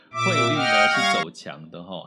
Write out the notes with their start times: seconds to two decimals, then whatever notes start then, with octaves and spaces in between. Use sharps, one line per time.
0.13 A#2 E5 D6
0.56 D#5 F#5 G5 F6
0.93 G3 F5 C#6 G#6 A#6